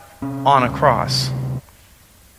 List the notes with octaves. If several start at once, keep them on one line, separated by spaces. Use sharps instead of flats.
C3 C#4
D2
C3